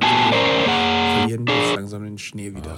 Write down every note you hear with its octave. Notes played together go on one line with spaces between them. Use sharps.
B3 F#4 G4 G#5 A5
C#4 A#4 C5 D5
A#3 G#4 F#5
D4 G#4